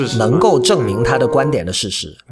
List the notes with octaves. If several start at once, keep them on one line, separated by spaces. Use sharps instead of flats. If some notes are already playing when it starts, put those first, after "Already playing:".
F#3 F#5
C3
C3 C5
A#4
D#3 C#5
C5